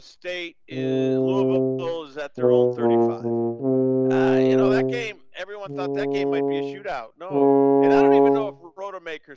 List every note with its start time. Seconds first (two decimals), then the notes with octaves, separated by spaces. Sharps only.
0.73 C3
2.38 B2
2.79 A#2
3.20 A#2
3.62 C3
5.68 C#3
7.33 C#3